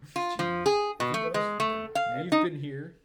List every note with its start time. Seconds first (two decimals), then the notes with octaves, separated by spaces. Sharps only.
0.16 F4
0.39 F3
0.66 G#4
1.00 B2
1.14 A3
1.34 G#3
1.60 A3
1.95 F5
2.32 D#4